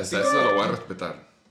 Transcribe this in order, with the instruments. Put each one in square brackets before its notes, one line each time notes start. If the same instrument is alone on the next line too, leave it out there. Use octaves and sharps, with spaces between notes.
[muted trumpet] D5